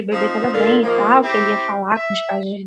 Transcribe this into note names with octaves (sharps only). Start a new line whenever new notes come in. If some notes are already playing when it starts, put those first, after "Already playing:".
F3 C4 D#4
A#2 D3 F4
D#3 F3 A#3
C4 E4 G4
E5